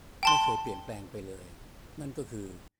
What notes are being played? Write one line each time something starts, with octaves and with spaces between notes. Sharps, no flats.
G5 A5 C6